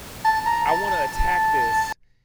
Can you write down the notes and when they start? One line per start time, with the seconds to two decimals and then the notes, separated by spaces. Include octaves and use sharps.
0.25 A5
0.46 A#5
0.68 A5
0.88 A5